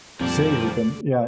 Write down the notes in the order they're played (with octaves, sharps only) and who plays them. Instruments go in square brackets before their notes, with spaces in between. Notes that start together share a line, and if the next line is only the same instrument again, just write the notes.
[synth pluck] F2 [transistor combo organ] A#2 G3 [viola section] D3 D5 [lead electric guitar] F3